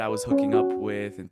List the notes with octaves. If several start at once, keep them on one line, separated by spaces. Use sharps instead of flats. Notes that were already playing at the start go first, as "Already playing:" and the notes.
Already playing: D5
B4
C#4
F#4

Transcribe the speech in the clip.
I was hooking up with and